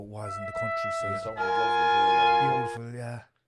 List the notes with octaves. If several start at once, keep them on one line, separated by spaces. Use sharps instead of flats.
E5
F4 A#4 G#5